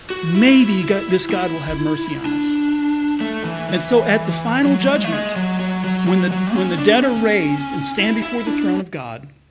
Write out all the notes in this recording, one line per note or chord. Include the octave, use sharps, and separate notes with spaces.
F#4
E4
E4
D4
A3
E3
E3
F#3
G#3
A3
G#3
F#3
F#3
F#3
F#3
F#3
C#4
D4
B3
C#4
E4
E4
D4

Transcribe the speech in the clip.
Maybe this God will have mercy on us. And so at the final judgment, when the, when the dead are raised and stand before the throne of God,